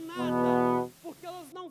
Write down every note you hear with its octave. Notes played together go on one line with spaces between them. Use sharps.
E2 B2 B3